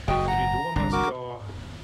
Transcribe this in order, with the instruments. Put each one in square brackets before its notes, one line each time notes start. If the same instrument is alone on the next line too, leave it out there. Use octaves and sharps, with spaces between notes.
[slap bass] F#1 G#2 [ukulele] F#4 G5 [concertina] D#5
[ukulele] F#5 [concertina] A#5
[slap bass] G1 C2 [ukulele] D4 [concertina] A#5
[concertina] F#4 A#4 D6